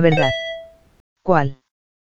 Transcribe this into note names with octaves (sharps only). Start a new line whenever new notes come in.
F#5
C5
E5